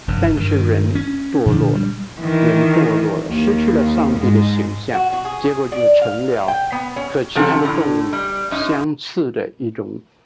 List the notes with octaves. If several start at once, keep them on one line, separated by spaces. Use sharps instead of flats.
F1 G2
G2 D#3
C#4
A#2 D3 F3 D4
G3
D#3 E3
D#2
G#2 G#3
F#4
F#4
G#4
D5
F5
G5
B3
C#4
C3 F3 C#4 A4 F#5
A2 D3
G3
F#2 D#4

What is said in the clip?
但是人堕落了，人堕落了，失去了上帝的形象，结果就成了和其他的动物相似的一种，